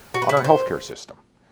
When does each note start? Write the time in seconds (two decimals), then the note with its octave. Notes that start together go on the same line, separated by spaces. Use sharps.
0.14 F#4
0.22 B4
0.29 E4
0.37 F#5
0.44 C5